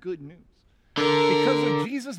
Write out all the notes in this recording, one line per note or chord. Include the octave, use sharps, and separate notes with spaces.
D3 A#4